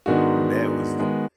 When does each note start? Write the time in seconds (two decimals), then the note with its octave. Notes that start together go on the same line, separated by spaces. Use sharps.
0.06 G#2 D#3 G#3 B3 D4 F#4
0.99 D#3 G#3 B3